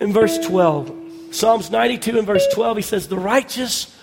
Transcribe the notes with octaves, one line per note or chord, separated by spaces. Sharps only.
E4
C#5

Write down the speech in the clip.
in verse 12. Psalms 92 in verse 12, he says, The righteous